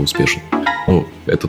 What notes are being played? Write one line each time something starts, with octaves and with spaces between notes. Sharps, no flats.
F4 A5
A#3 C#4 D4 E4 F#4 G#4
F5 G#5 A#5 B5 A#6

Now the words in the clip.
успешен. Ну, это